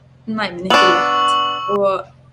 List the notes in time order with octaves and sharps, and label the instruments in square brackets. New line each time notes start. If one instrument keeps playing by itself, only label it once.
[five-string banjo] B3 D4 [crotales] C#6 E6 F#7